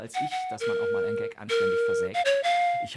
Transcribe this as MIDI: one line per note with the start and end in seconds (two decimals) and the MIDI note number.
0.15 0.27 78
0.31 0.54 78
0.60 1.27 70
1.50 2.06 70
2.14 2.22 77
2.25 2.41 73
2.43 2.83 77